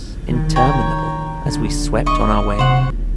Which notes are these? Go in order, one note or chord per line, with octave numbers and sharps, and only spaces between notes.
D#3
C#5 G5 A#5
D3
D#5 C#6
C3 C5 F#5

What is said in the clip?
interminable as we swept on our way,